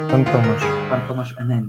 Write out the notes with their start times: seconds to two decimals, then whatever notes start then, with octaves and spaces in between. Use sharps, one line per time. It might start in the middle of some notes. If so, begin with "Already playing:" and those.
Already playing: D#3
0.09 D#4
0.26 D2 F4
0.44 A#4
0.61 G2 G#4